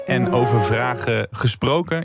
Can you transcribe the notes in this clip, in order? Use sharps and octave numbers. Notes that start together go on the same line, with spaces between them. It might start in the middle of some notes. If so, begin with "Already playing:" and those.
Already playing: C#5
F#3
F4
G#4